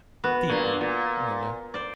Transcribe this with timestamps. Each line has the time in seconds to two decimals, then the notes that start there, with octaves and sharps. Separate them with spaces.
0.24 B3 F#4
0.49 G2 A#2 A#3
0.81 A#2
1.74 C5 D5